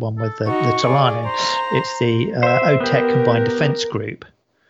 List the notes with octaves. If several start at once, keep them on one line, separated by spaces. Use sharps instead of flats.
A4
D#4 F#4 C#6
G#4 D5
C5 A#5
C5 E5
B3 G4 A#4